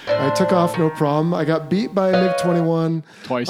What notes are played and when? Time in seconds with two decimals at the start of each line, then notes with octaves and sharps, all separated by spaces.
0.07 A2 D4 C5
0.74 D#3
2.13 B4 C#5 D#5 F5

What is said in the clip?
I took off no problem. I got beat by a MiG twenty one Twice.